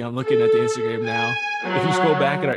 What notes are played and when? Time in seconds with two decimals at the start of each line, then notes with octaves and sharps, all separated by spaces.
0.22 A4
1.04 G#5
1.63 F#3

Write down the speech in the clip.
I'm looking at the Instagram now. If you scroll back at our